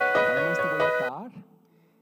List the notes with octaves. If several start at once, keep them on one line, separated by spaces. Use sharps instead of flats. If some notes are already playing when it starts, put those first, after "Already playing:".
Already playing: B4 C#5 D#5 F#5 F#6 B6 D#7
B4 D#5
C#5
C#5
B4 D#5